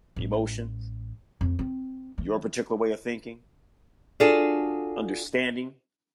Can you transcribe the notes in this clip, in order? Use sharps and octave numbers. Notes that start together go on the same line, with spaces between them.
A1 G#3
F2 A3
C4
E3 A3
D4 F4 F#4 G#4 A4